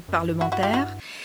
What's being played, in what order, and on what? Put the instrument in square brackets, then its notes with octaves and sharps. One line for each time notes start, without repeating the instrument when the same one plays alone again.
[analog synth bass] F#2
G2
[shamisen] E4 F#4
E4 F#4
F4 G4
E4 F#4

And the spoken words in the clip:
parlementaire,